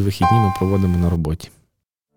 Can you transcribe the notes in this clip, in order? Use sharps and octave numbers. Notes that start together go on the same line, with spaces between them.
G5 C6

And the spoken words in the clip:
вихідні ми проводимо на роботі.